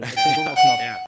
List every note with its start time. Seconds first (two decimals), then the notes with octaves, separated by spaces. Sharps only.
0.17 G5
0.56 F#5